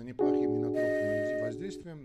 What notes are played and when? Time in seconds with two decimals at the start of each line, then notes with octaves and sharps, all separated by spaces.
0.19 D4 F#4 G#4
0.75 D#5